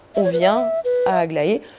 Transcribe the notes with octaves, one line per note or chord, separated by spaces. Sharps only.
E5
C#5
B4
E5
B4
E5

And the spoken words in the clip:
on vient à Aglaé,